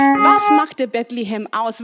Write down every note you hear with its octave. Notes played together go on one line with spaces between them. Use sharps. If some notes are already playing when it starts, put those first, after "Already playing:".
Already playing: C#4
G#4
G#4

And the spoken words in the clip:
Was machte Bethlehem aus?